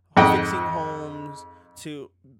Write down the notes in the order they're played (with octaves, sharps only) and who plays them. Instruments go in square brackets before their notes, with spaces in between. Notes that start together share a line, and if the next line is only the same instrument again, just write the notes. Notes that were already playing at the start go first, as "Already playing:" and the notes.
[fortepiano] F2 G#2 D#5 F#5 G5